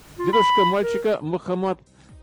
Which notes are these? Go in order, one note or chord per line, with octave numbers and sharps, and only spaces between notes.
F4
B5
A#4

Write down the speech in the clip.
дедушка мальчика Мухаммад